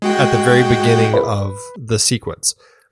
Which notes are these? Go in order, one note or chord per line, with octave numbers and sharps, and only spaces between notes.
G#3 F#4 G5
B4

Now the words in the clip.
at the very beginning of the sequence.